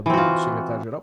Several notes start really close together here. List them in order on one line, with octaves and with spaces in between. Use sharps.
E3 C4 F#4 F4